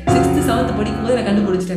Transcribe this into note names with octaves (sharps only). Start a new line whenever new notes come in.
F2 C#3 F#3 F5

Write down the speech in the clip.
சிக்ஸ்த்து செவன்த்து படிக்கும் போது நான் கண்டுபிடிச்சிட்டேன்.